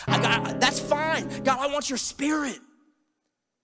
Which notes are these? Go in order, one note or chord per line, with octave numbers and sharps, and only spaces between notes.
C3 E3 G#3 C#4 D4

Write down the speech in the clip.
I got that's fine. God, I want your spirit.